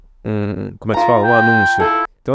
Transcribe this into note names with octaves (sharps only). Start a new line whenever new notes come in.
F4 A#5
G5
E4 A4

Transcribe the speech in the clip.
um como é que se fala, um anúncio. Então,